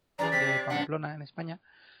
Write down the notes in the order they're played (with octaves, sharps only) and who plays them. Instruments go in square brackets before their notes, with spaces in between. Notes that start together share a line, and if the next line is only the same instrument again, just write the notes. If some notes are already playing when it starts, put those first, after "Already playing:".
[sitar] F#2 E3 G#4 [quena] D5 [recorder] A#5
[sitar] C3 C4 [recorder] B6
[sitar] F#2 A#2 D4 [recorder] F#5